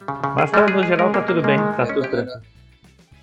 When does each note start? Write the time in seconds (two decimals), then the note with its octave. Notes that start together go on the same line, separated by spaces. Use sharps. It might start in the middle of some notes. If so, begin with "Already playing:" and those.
Already playing: G3
0.08 C#3
0.24 C#3
0.38 G#4
0.53 G3 G#3
0.68 G#4
0.83 G#4
0.98 G#3 A#4
1.14 A#3
1.28 A#3
1.43 G#3 A#3
1.58 D#3
1.73 D#4
1.89 C#4
2.04 G4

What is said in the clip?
Mas tá, no geral tá tudo bem, tá tudo tá tranquilo.